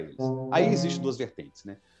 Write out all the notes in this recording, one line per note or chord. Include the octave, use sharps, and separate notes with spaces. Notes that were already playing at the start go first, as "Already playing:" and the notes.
C3
C#3 F3